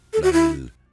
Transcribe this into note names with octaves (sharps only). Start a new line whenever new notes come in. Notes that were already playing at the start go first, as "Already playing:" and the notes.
A4
F#4
E4